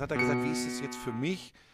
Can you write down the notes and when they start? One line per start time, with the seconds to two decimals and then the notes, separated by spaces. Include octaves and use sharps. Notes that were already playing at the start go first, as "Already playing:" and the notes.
0.16 B2 C#7